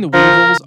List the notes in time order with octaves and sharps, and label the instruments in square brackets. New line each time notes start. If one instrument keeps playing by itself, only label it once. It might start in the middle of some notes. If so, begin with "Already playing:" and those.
[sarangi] F3 [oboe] A#4